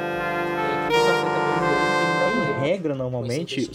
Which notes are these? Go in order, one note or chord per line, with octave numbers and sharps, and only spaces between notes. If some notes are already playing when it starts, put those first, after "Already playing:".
Already playing: G2 D3 F3
F4
A4
G2 D3 F3 A#4
A#4
C5
A2 F3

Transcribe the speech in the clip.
tem tudo para ser também um grande time Em brasileiro. regra, Com normalmente.